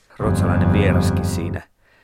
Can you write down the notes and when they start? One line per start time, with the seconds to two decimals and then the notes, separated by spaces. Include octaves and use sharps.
0.20 G1 F2